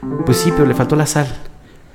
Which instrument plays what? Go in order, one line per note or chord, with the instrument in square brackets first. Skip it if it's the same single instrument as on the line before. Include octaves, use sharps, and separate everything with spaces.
[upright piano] C3
D3
E3
[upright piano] F3 [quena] A4
[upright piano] C4
D4